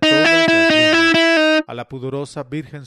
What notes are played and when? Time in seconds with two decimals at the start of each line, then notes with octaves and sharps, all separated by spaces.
0.03 D#4
0.24 E4
0.48 E4
0.70 D#4
0.93 E4
1.14 E4
1.37 D#4